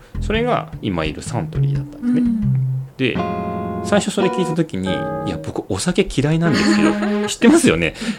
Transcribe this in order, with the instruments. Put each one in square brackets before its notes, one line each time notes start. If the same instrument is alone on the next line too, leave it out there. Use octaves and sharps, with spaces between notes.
[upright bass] E1
D#3
D3
C4
D#3
C#3
D4
G3
C3
[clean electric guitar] F2 A2 F3 F#3 G#3 F4
A#3 F4 F#4 B4
[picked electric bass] A1 F#2 A2 [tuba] D#3 [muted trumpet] G#4 [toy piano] C#5
[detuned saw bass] G#3